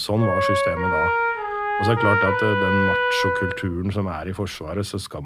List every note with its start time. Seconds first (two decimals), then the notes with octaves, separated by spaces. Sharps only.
0.18 C#5
0.78 A#4
1.37 G#4
1.97 A#4
2.27 B4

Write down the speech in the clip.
Sånn var systemet da. Og så er det klart at eh, den machokulturen som er i Forsvaret, så skal